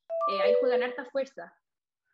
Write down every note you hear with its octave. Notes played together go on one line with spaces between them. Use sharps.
E5
D6
D5
B4